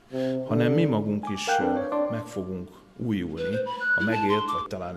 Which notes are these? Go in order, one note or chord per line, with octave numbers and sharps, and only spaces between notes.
C3
D3
G#5 D6
A#4 F5 G5 F#6 G6
C4 D4 B4
C#5
D4 D5 C6 D6
B4
C5
B5
F#6
E4
A5
C6
D6